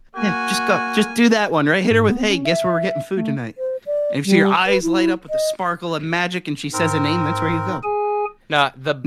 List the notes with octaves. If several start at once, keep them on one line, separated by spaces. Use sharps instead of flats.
A#3 F#4 G#5
G#2
B3
C#4
E5
A3
C5
D5
G3
B4
E4
D#5
G#2 C4 A#4
G#4 G#5